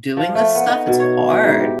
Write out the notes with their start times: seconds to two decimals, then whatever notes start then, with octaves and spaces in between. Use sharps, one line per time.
0.17 F3
0.35 A3
0.55 B3
0.67 D#4
0.87 B2
1.00 C#5
1.30 E4
1.44 G#2
1.60 G4